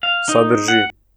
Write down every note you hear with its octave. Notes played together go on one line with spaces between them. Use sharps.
F5
D#4
F#5